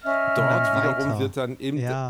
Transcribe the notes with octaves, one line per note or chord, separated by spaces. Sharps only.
C#4 D#5 E5 F6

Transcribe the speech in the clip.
Dort wiederum weiter. wird dann im, ja.